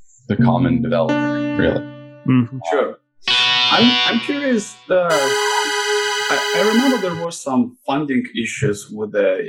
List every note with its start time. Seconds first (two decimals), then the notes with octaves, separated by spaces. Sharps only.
0.39 C3 A#3
1.09 D4
3.28 F#4 B4
5.09 G#4 B5 F#6 G6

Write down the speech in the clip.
the common developer. Really, mm-hmm. sure. I'm I'm curious. Uh, I, I remember there was some funding issues with the